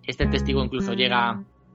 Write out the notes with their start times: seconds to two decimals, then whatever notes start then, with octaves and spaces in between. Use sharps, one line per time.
0.22 C#2 G#3
0.80 G3